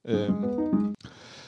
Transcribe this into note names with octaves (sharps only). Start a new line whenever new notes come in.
G#3
G#3
B3
D#4
G#3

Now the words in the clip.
Øhm,